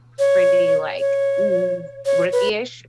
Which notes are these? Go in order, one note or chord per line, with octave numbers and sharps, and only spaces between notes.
C#5
C#5
C#5
B4